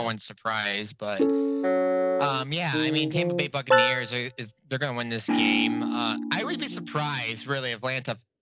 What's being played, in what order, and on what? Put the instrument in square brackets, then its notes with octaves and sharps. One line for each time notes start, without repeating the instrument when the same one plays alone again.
[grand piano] C#4 A4
[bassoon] F#3
[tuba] D#3
F3
[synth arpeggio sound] C5 A5 E6 F#6 A6
[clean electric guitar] A#3 D4 E4 G5 G#5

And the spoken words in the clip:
one's surprised, but um, yeah. I mean, Tampa Bay Buccaneers are is, they're going to win this game. Uh, I would be Mhm. surprised really if Atlanta